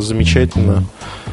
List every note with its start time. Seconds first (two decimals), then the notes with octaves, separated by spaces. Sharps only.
0.19 E2
0.56 F#2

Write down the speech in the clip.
замечательно